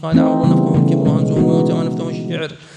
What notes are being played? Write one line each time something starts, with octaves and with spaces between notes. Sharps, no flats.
E3 A3 C4 D#4
C#3 E3 G3 B3
C#3 E3 A3
B2 G#3 C#4
E3 G#3 B3 D#4 F#4